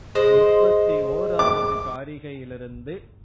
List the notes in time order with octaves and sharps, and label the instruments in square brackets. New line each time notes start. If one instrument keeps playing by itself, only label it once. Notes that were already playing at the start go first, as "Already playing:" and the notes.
[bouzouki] G#3 C5 D#5
[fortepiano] D6